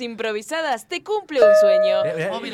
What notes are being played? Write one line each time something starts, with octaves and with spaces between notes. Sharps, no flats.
D#5